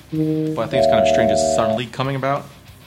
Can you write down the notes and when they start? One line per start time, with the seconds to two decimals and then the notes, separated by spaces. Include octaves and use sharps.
0.13 D#3
0.72 D#2 C#5 E5 F5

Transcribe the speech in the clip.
But I think it's kind of strange it's suddenly coming about.